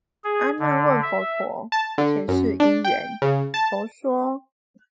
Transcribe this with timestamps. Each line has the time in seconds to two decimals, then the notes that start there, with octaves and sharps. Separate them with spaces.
0.24 G#4
0.59 D3
1.03 E5
1.72 A5
1.98 D3
2.28 F#2
2.60 D4
2.84 G5
3.22 C#3
3.54 A5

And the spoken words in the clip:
阿难问佛陀前世因缘，佛说：